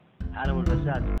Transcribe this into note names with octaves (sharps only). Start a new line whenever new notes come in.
F2
F3
D3 E3
G1